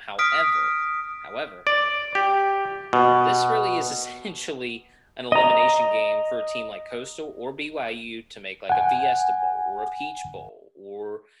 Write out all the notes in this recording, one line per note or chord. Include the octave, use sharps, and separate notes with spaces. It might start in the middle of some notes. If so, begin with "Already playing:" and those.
D#6 F6 B6 D7
D5
G4
B2
D#5 A#5
F#5 G#5